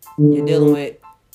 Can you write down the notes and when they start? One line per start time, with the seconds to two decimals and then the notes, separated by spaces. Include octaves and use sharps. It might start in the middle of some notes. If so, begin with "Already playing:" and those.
0.19 D3